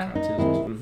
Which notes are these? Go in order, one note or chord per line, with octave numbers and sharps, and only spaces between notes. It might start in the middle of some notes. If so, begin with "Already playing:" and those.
D#4
D#3 G#3 C4 E4